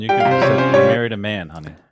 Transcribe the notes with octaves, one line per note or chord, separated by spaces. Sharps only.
G3 G5
F5
C3
C5
C3 C#5
C#4 C5
G3 C#5